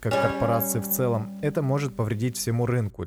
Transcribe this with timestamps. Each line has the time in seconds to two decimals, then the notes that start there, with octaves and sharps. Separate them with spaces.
0.11 G3 C#4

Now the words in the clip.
как корпорации в целом, это может повредить всему рынку.